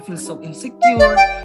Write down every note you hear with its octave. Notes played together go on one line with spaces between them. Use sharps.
F5
D5
G5